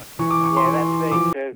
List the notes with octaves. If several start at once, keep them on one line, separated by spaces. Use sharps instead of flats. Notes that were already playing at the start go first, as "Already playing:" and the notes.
E3 C#6
D6
C#6
C6
E3 C#6
F3 D6